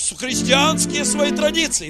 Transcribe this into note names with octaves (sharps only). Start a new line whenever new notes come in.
G#2 F3 A3 D4
G#3 B3 F4 B4